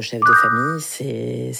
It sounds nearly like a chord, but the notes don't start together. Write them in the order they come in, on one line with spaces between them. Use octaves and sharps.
D6 F#6 D#6 G6 A#6